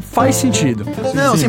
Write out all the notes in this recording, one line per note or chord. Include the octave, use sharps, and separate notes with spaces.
A2 F3 C4
A3
D4
A3
C4
D4